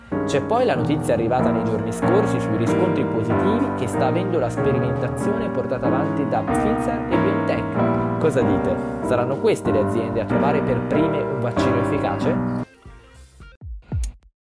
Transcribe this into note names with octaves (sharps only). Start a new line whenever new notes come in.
G2 D#3 G#3 C#4
E1 E2 D#3
A#1 A#2 A#3 E4
A#1 A#2 A#3 C#4
G#2 E3 G3 A#3
G1 G2 G3 B3 E4
A#1 A#2 A#3 D#4
E1 D#2 C#3 G#3 C#4
A#2 G3 C#4
G#2 E3 G#3 C#4
C#2 B2 A#3 D#4
G#2 E3 A#3 C#4 E4
A#1 A#2 G3 B3 E4
C#2 B2 G3 A#3 C#4
G#2 G3 A#3 E4
G1 G2 G3
B1 B2 G3 A#3
A#2 G3 A#3 E4
G#1 G#2 G3 C#4 E4
B1 B2 G3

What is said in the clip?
C'è poi la notizia arrivata nei giorni scorsi sui riscontri positivi che sta avendo la sperimentazione portata avanti da Pfizer e BioNTech. Cosa dite? Saranno queste le aziende a trovare per prime un vaccino efficace?